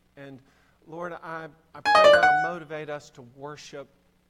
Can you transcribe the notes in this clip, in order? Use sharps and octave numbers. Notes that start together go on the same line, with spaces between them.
G#5
D#5
D5
F#6
F#5